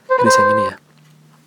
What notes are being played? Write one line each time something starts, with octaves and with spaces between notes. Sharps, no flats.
C5
B4
C5